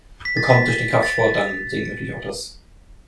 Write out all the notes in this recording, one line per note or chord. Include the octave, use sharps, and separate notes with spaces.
B6
A6
B6
A6